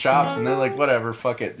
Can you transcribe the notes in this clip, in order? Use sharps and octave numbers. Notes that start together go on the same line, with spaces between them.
E3
C#4
A4
G4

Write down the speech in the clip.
chops, and they're like, "Whatever, fuck it.